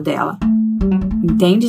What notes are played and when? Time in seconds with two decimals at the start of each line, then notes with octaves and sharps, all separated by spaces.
0.42 A3
0.81 G3
0.91 F#3
1.01 F#3
1.11 A3
1.28 A3